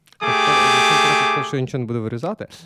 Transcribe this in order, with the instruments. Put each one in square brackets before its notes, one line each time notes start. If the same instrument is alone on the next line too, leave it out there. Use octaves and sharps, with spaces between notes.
[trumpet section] A3 G4 G#4 D6